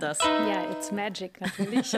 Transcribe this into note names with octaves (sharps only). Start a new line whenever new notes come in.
D#4 B4 E5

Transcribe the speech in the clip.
das? Ja, it's magic natürlich.